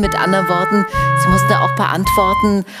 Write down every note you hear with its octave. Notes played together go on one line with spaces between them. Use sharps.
D#3 A4
C3 D#3 C#5
C3
A#1 G2 C6